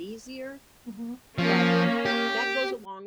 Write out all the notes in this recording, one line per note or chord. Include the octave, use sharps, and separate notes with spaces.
F3 A#3 C#4
G4